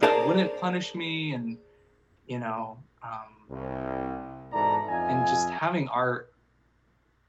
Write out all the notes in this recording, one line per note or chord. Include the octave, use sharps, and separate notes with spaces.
G#4 A#4 C5 D5 A5 A#5
C2
G#2 B2 E3 A4 D5 A#5
F2 F4 D#5 E5 G#5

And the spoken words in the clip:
that wouldn't punish me and you know um, and just having art